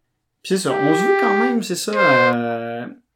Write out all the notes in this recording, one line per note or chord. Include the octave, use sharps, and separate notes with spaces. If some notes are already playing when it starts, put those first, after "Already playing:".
G4
C5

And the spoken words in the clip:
C'est ça, on se veut quand même, c'est ça, euh,